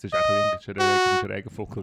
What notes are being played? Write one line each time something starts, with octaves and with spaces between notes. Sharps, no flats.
D#5
F#4